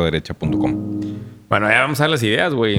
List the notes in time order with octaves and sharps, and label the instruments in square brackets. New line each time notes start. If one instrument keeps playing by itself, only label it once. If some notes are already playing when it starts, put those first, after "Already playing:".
[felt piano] B1 G#2